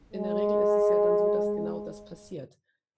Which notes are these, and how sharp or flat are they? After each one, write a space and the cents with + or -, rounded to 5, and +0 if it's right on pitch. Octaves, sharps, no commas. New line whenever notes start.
G#3 +0